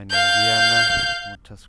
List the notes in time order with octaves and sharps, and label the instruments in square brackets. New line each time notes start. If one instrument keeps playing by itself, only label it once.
[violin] F5 G6